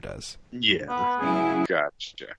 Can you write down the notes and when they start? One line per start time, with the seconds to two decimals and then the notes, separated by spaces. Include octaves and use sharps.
0.89 B3
1.19 C#3 F#3 E4 G#4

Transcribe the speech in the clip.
does. Yeah. Gotcha.